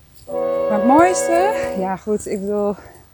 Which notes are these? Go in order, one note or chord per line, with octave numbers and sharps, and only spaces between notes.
E2 B3 C#5